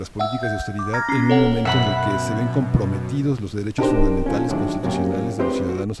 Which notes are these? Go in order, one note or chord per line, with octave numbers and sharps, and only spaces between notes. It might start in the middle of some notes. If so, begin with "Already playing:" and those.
E5 F#5 E6
G6
D6
A#5 F6 G#6 A#6
C#4 A#5 C7
A4 C#5 F#5
F#2 B2 E5 F#5 B5
D4 D#4 G4 G#4 A#4 C5
D3 F3 C#4
A2 D#3 F#3 G#3 D4 F#4
F#2 C3 F#3 A#3 C#4 G4
G#3 C4 G4 B4 C5 D5
F#4